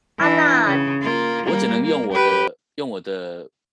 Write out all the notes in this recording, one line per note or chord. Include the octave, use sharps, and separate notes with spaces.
E3 D4
C#3
A#3 F4
G3 A#3
A#3
G4 B4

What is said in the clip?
啊，那我只能用我的用我的